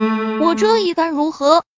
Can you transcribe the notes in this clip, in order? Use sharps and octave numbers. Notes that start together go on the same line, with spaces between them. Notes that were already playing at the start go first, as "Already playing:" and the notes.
Already playing: A3